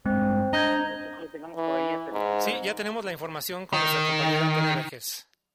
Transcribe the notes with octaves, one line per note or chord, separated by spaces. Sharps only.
G2 G#3 C4 C5
D4 D#5 A#5 G6 G#6
E3
G#2
D#3